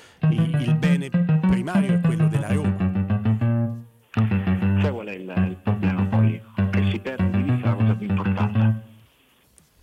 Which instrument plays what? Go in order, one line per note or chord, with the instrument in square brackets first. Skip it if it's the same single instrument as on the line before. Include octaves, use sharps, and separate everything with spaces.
[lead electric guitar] D#3
E3
D3
D#3
F3
F3
D#3
F#3
G3
F3
E3
D#3
C#3
G2
G2
F#2
G2
G#2
A2
A#2
A2
G2
F#2
G2
F#2
G#2
F#2
G2
A2
G2
G2
F#2
G2
B2
A#2
A2
G2
G2
G#2
A2